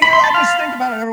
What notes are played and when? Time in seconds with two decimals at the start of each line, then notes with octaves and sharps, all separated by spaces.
0.02 B5
0.13 C6
0.24 A5
0.34 F5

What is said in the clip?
here? I just think about it every